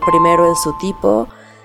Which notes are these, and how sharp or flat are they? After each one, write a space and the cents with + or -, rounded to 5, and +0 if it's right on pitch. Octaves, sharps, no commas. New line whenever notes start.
A5 +0 C6 +0